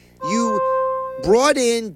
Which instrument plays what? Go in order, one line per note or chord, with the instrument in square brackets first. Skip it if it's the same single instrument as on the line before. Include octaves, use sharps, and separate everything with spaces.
[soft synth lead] C5 [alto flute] C6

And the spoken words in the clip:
You brought in